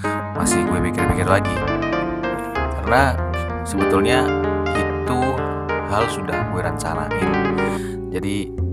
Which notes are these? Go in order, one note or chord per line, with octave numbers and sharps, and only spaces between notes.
G#3 D#4
D3
F4
G#3
D3 F4
G#3
D5
D3 C5
D5
D#5
F3 D5
A#3 C5
C3 G#4
C3 A#4
F3
D5
A#3
G#3 D5
D3
F5
G#3
F5
D3 D#5
G#3
C5
D3
G#3 A#4
D3 G4
G#3 F4
D3
G#3
A#4
D3 G#4
G4
G#4
G3 A#4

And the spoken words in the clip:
masih gue pikir-pikir lagi. Karena sebetulnya itu hal sudah gue rencanain. Jadi